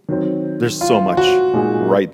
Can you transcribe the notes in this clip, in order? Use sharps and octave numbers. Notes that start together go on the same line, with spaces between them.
D#3 F#3 C4
F4
F#4
A#2 G#3 D#4 G#4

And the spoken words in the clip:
There's so much right